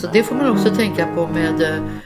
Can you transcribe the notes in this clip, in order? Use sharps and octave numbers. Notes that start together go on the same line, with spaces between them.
D#3 G#4
D#3 D#4
F#4
D#3
D#3 F#4
G#2
D#4
D#3
D#3 G#4
D#3
G#2
D#4
D#3 F#4
G#2
G#2